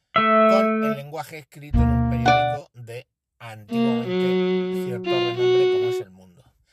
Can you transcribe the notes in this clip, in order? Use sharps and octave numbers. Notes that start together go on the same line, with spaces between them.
A3 E5
D2 B2 A#3
D5 F#5
A#3
F#3
F4
F#4